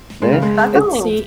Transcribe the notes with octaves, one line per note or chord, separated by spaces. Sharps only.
G#3
C#3
G#3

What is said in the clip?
né? Exatamente.